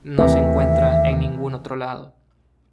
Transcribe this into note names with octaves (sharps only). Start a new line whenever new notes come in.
D#2 C3 D#3 E3 A3 E5